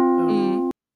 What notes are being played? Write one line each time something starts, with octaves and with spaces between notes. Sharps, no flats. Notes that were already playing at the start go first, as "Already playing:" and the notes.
Already playing: C4 F4